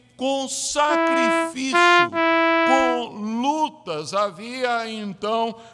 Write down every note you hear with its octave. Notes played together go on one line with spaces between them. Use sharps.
E4
F4
E4